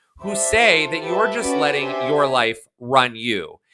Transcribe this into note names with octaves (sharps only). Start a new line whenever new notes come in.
D4 G4 C5 E5
F4 A4 C5
G4 B4 E5 A5
C#4 F#4 B4 D5
D4 G4 C5 E5 G#5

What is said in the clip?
who say that you're just letting your life run you.